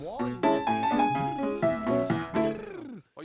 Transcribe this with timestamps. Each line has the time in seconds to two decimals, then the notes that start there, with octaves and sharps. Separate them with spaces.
0.19 B2
0.43 G#3 C#4 E4 A5
0.67 A2 G#5
0.83 A5
0.91 G#3 B3 D4
0.99 G#5
1.15 C#3
1.38 G#3 C#4
1.62 E2 E5
1.86 B2 F#3 C#4
2.10 E2
2.34 D3 A3 E4